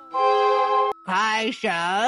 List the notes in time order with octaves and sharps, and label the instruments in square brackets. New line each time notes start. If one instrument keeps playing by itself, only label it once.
[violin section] G#4 C5 G5 [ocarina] C6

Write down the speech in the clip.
开什